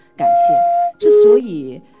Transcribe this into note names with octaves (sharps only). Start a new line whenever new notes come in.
F5
G#4